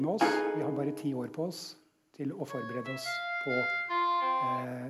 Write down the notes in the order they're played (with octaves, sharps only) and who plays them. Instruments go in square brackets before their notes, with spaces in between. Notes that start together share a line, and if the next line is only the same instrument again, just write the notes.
[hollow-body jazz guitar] D#4 G#4 A4 B4 F5 G#5
[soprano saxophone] C#5
E5
F5
F5
F4
C4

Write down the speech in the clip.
med oss. Vi har bare ti år på oss til å forberede oss på uh,